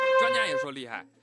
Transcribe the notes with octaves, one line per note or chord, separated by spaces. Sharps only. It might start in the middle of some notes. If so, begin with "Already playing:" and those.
Already playing: C5